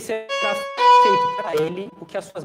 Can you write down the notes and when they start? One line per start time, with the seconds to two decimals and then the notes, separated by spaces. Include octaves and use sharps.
0.29 C#5
0.77 B4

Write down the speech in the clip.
será feito para ele o que as suas